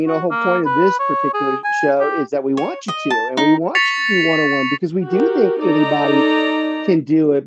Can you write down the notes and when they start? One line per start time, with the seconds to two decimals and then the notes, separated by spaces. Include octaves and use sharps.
0.07 F#4
0.31 A#3
0.65 B4
0.99 C#5
1.34 G#4
1.64 G#5
2.00 G4
2.57 C#5
2.88 D#5
3.10 A5
3.37 D#4
3.75 C#6 A6 B6 C#7 F7
5.08 F#4 G4 A#4
5.63 D#4 A4 D5 A#5